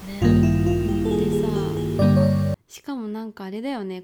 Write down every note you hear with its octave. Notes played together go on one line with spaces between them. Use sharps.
A1 G2 D#3 G3 A#3 F4
E4
F4
G4
A4
G#4
G#4
G4
G#4
G2 D3 G3 A#3 D5
C#5
D5